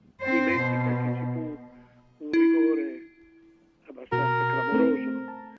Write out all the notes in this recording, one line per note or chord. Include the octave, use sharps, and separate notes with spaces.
C4 C5
B2
E4
B2 F#4 A#4
A3 C4
A5